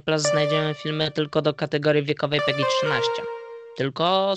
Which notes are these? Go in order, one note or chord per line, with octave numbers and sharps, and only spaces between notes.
D5
D5
C5
A#4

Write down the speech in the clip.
Plus znajdziemy filmy tylko do kategorii wiekowej PEGI 13. Tylko